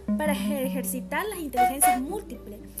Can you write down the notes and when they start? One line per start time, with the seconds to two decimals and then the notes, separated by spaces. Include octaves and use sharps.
0.08 G#3
0.26 G3
0.40 G3
0.45 G#3
0.64 F#3
1.57 F#5
1.82 F#5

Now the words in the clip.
para ejercitar las inteligencias múltiples.